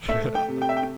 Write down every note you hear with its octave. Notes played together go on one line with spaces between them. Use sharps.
A3 E5
G5
C3
G5
E5
G5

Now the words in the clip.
ja.